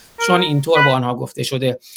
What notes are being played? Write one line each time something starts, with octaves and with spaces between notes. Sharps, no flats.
A#4
B4